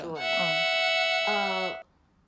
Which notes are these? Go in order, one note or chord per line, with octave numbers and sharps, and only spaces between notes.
E5 F#5